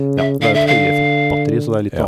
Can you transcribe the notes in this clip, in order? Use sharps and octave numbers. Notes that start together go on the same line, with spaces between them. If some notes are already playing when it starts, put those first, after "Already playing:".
Already playing: C#3
E5
D3 F5
E5
F5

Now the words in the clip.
Ja, det er jo et høyeffektbatteri, så det er litt Ja.